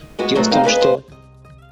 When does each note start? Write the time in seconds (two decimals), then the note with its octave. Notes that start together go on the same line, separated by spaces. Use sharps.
0.19 G#3 B3 F#4
0.35 B2 D#3 F#3 A3
0.51 A#3 C4 D#4 F5
0.64 B3 G#4 B4 D#5
0.82 C5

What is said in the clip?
Дело в том, что